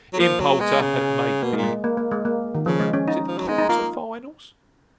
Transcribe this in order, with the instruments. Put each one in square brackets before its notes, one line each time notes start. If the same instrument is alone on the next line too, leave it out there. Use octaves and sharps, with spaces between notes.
[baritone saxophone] F#3
[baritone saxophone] F3 [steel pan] A#3
[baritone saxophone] F#3
[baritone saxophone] G#3 [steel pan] B3
[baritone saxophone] C#3
[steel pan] G#4
[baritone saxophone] B2 [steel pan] A#3
[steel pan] G#3
[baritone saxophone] A#2
[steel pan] G#3
A#3
A#3
G#3
A#3
D#3
[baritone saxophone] C#3 [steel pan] F3
[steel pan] G#3
C#4
D#4
[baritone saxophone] F3
F#3
[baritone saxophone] G#3 [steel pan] D#4
[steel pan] D#4
[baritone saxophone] A#3 [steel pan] F4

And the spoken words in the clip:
Ian Poulter had made the. Was it the quarterfinals?